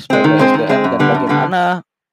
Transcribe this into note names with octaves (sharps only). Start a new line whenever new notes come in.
G#3 C4
D#3
G#3 C4
D#3
G#3 C4
F#2
D3 G3 B3
F#2
D3 G3 B3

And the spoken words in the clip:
sebagai SDM dan bagaimana